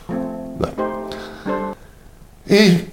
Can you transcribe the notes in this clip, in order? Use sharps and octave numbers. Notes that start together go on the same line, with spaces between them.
F3 A3 C4
A3 D#4 G4 C5
G3 D4 A4 C5